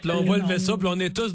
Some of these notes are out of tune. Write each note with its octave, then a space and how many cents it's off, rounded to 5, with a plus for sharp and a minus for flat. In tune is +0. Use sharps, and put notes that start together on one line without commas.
F#3 +15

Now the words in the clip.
puis là on voit le vaisseau, puis on est tous